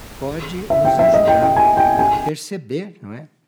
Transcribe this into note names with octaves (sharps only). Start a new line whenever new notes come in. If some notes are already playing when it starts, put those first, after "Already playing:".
E5
G5
E5
D#5
G5
G5
G#5
G5
G#5